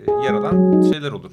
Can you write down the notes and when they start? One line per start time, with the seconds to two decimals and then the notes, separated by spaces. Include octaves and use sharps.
0.08 G#4
0.29 G#3
0.52 F#3
0.73 D#4